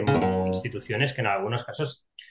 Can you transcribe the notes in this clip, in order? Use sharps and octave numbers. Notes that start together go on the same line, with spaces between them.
C#3
E2
F#2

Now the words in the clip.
o instituciones que en algunos casos